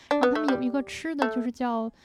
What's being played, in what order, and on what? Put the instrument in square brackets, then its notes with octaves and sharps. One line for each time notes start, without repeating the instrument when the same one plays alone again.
[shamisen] D4
B3
A3
G3
A3